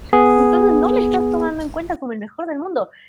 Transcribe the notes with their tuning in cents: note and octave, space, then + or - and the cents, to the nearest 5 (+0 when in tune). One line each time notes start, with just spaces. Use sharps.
B3 +0 G#4 +0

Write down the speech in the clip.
entonces no me estás tomando en cuenta como el mejor del mundo,